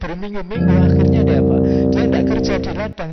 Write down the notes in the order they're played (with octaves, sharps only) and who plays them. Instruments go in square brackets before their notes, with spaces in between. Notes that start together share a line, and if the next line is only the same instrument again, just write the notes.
[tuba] C2 [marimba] F2 C#3 F3